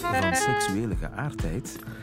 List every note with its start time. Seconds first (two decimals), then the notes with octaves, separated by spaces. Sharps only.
0.03 F4
0.13 C4
0.22 E4
0.31 C4
0.40 G#4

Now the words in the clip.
van seksuele geaardheid.